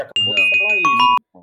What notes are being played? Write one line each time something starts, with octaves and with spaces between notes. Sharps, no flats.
F7
D#7
D#7
D#7
C#6
B5